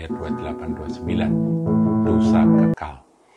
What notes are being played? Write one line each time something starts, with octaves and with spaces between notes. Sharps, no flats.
B2
B2
B2
B2
B2
A2
E3
E3
A2
A2
A2
A2
E3
D5